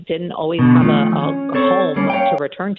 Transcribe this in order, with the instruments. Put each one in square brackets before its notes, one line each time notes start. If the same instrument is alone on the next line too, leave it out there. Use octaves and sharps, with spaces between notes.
[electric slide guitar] B2 D3
D#3 F3 A3
C#4
C4 A4 C#5
G3 A#3 C#4
C#5 F5 G5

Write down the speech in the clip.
didn't always have a, a home to return